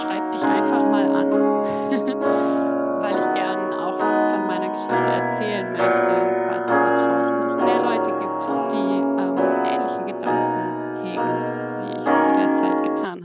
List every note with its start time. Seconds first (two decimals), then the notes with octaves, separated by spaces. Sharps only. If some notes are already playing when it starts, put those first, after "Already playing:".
Already playing: F#3 A#3 D#4
0.41 C#3 G#3 D#4 G#4
1.31 G#3 C#4 G#4
2.21 A#2 G#3 C#4 E4
3.10 D#3 F#3 B3
3.99 G#3 B3 D#4
4.89 B2 A#3 E4
5.79 A#2 F#3 B3
6.68 A#2 A#3 C#4 G#4
7.58 D#3 F#3 A#3
8.48 C#3 E3 A#3
9.36 A#2 F#3 B3 E4
10.26 B2 A#3 D#4 G#4
11.16 B2 A#3 D#4
12.06 D#3 A#3 C#4 G#4